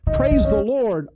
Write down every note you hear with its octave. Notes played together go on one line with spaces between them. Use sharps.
C#3 D#4
C4
C#4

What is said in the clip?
Praise the Lord.